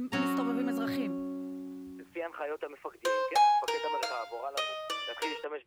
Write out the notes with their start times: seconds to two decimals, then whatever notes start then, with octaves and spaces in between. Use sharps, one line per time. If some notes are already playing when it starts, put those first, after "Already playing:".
0.12 F#3 C#4 A#5
3.05 C5
3.36 G#5
3.68 A#4
4.03 F5
4.57 D#5
4.90 D5
5.22 A#4